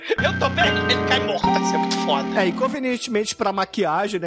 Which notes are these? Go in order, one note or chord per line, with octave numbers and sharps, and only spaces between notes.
F#2 B2 G6
D3 G#3 G6 F7
F#3 A3 C4 G4 G5 A#5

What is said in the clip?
eu tô bem. Ele cai morto, isso é muito foda. É, e convenientemente pra maquiagem, né?